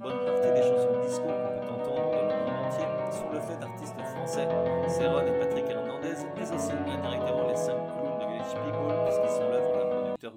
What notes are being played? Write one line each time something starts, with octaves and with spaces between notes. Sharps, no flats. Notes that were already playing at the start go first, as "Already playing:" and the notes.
Already playing: G3
B3
E4
B2
G3
B3
B3
D#4
G3
G3
B3
D#4
D#3
G3
C4
C3
D#3
G3
F#3
A3
A#2
A#2
F#3
A3
C3
E3
A3
F2
C3
E3
C#4
F#4
A4
A3
C#4
F#4
D3
F#3
A3
F#2
D3
F#3
G#3
B3
E3
E3
G#3
B3
E3
G#3
C4
A2
E3
G#3
G3
B3
E4
D#3
G3
B3